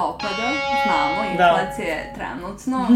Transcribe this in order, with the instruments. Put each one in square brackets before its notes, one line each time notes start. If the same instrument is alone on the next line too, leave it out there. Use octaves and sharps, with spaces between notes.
[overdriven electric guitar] C#5 G#5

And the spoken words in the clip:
opada, znamo, da. inflacija je trenutno,